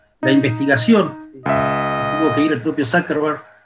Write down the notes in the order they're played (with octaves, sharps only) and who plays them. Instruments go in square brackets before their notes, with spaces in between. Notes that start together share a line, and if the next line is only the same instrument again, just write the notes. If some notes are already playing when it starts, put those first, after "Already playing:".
[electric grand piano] D#4
[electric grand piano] C#2 E5 [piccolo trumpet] D#5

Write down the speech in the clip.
la investigación, eh, que tuvo que ir el propio Zuckerberg